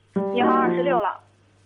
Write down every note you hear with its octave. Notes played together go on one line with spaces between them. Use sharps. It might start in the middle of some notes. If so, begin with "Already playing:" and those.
G3
A#3 D#4 F#4
F3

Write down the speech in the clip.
女孩二十六了，